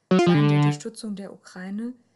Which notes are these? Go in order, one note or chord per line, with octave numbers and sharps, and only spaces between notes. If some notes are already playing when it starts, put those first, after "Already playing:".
F#3
F4
F3
D3